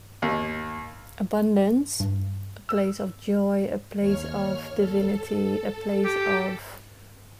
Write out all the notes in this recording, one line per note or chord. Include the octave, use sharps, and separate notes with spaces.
D#2
G2
E6
D#2 C#5 F6
A4
G4